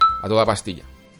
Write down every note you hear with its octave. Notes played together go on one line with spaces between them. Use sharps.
E6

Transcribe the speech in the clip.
a toda pastilla.